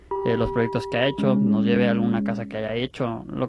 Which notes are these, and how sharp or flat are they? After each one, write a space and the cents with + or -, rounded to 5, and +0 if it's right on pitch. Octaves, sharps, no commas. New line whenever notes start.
G4 +0 B5 -35
G#3 -20 C#4 +0